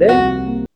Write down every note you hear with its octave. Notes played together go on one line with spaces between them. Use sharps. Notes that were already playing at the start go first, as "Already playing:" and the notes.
Already playing: C2 C3 F3 A#3
F#4
C2
A#3